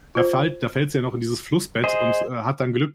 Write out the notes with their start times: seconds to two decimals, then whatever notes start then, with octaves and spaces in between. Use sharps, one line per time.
0.15 F4 C5
1.84 G#4 C5 D#5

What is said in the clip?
Da fällt, da fällt sie ja noch in dieses Flussbett und äh, hat dann Glück,